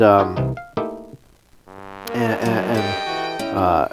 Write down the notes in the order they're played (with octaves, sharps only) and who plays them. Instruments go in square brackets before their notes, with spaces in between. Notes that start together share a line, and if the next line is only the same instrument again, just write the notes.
[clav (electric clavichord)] D#4 F4 F#4 G#4
C2 C3 E3 D#4
F5
A3 A#3 D#4 E4 G4 E5
[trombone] G2
[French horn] A#3
[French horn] F#2 [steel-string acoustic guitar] F#3 F#4
[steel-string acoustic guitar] G4 A4 [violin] D#5 G5
[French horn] E3 [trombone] F#4
[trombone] F#2 [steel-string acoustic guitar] C#4 [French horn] E4